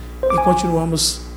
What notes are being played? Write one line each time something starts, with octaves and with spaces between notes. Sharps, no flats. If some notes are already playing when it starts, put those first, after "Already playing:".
C5
D6
G#5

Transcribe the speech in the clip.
e continuamos